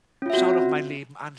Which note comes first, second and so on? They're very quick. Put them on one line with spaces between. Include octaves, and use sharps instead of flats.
C#4 F4 E5 F#4 C4